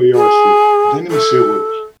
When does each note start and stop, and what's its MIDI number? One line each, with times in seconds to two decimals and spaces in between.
0.15 0.93 68
1.11 1.83 69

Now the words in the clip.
ή όχι. Δεν είμαι σίγουρος.